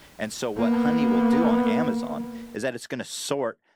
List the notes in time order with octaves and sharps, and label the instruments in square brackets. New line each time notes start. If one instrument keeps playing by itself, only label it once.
[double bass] A#3 B3